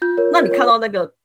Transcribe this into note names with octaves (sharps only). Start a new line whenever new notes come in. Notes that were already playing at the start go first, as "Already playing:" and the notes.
F4 G6
A#4 C#5
F4
A#4 C#5